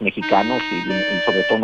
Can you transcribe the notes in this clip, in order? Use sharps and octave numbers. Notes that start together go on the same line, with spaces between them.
D#4
D5